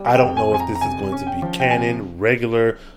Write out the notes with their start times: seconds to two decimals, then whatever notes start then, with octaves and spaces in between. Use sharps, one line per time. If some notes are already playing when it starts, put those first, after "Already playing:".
Already playing: G3
0.14 G5
0.23 F2
0.37 G#5
0.52 F2 G#5
0.60 A#5
0.75 A#5
0.81 C3 G#5
1.12 C#4
1.27 G5
1.42 F3
1.60 G5
1.71 C3 G#5